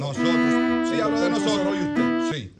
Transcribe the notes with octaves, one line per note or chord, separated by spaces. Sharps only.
B3 E4
D4
B3 E4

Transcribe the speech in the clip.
Nosotros. Sí, hablo de nosotros. Y usted. Sí.